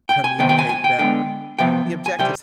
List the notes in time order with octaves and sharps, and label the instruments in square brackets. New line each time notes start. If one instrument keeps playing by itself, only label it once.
[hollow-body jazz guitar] G5
G#5
C3 D#3 B3 G5
G5
G#5
G#5
G5
D3 G#3 B3 G5
C3 F3 B3 G5
G#5
C3 G3 G5